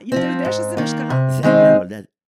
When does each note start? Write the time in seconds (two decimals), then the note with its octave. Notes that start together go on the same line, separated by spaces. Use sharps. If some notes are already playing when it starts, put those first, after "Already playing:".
0.12 F3 C4
0.45 G#2
0.77 D#3 A#3
1.10 C3
1.43 D#3 G#3 C4 D#4